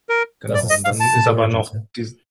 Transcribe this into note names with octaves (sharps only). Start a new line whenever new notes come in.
A#4
D5
D#5
F5
A5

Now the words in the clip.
Genau, ist, und dann ist, ist aber noch die,